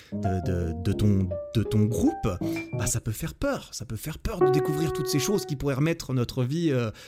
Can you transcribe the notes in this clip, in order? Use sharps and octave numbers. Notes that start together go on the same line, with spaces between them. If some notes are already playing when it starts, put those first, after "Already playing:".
G#2
F5
C3
A#3
C#2
D5
G#4
G#4
G5
A1
D7
B2
F#4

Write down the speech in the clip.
de, de, ton de ton groupe, bah ça peut faire peur, ça peut faire peur de découvrir toutes ces choses qui pourraient remettre notre vie euh,